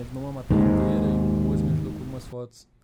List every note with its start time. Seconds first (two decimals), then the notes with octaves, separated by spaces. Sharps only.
0.51 D#2 G#2